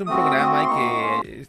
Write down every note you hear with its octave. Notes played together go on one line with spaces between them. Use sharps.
A3 C4 F#4 D#6
A3 C4 F#4 D#6
C6
A#3 D#4 F#4 C#6
A#3 C#4 F4